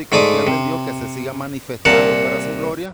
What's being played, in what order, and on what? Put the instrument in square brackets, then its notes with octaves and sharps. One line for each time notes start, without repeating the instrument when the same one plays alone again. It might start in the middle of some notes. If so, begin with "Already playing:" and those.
[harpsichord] G#2 A3 D5 D6 D#6
C3
C2 A#2 A#4 F#5 A5